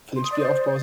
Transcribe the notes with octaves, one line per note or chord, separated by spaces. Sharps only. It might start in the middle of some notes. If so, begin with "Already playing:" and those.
C6
D#6
D5
C5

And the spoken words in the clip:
für den Spielaufbau ist